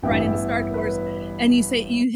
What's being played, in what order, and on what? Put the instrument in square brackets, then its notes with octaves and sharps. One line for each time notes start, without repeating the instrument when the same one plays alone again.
[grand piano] A1 G2 E3 B3 E4 G5
E5
B4